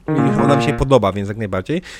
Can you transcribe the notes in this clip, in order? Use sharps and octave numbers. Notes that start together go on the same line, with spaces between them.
D#3
A#2
G#3
A#2
A#2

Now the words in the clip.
I ona mi się podoba, więc jak najbardziej.